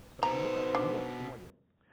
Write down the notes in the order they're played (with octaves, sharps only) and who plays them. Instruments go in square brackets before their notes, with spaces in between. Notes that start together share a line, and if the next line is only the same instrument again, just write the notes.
[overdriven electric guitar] B2 A4 [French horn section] D#4 B4 C5 [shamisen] A#5
[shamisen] D4